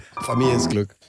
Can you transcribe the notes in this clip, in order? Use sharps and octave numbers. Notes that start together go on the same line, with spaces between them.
D6
C6
F1 E2 C3 E3 B5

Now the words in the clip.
Familie ist Glück.